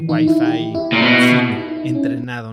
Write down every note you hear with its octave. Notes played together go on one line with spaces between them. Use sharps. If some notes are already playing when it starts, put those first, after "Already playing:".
Already playing: D#3 E3
D#4
E4
G4
E4
A#2
B2
D#4
E4
D#4
C#4